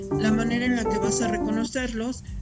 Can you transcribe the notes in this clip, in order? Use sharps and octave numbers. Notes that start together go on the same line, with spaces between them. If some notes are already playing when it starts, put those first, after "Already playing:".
Already playing: G3
D3 G4
B3
C2
B3
C2 A4
B3 G4
C2 F4
C2 D4